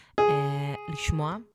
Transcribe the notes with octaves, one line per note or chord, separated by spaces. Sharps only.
G#4